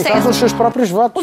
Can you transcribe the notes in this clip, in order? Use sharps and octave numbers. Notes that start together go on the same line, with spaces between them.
C#2 C#3